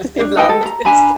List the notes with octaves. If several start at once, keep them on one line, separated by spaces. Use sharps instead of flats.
D4
D#4 B4 D#5 G5
A4
A#5
D4 G#5 A#5 B5